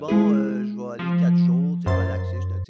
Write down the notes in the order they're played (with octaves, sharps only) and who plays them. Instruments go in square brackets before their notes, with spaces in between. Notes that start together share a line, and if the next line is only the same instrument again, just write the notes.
[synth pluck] G#3 E4 G#4
F3
F#2 C5 C6 A6